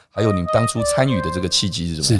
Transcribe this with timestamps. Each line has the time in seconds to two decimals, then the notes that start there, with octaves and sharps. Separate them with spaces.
0.16 D#5
0.46 D#5
0.76 D5
1.07 C5